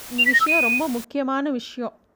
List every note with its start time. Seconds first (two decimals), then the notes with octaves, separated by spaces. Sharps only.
0.19 F7
0.26 B6
0.33 A#6
0.41 E6
0.48 D#7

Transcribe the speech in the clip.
விஷயம் ரொம்ப முக்கியமான விஷயம்